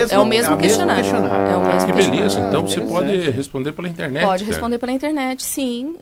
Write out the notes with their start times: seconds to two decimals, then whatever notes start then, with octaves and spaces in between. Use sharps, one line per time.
0.12 B2
0.42 G2
1.30 G2
1.59 F#2
1.88 F#2
2.18 G2
2.77 A2